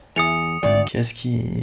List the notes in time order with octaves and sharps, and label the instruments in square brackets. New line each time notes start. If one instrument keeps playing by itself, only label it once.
[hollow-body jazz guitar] E2 [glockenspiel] D#6 C#7 F7
[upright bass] G#1 [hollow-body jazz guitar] D2 [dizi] D5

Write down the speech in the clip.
Qu'est-ce qui.